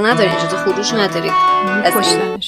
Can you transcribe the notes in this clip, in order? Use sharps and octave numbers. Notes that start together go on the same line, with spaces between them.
E3
D4
B2
B3
E3
E3
F#4
D4
B3
F#4
A4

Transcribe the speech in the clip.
ندارین اجازه خروج ندارید از این.